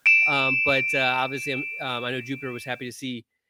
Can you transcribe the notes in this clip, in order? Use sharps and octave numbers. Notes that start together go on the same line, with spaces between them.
D7 E7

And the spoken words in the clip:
um, but uh, obviously um, I know Jupiter was happy to see